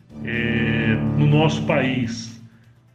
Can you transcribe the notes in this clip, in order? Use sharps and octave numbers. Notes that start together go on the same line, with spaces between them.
D2 A2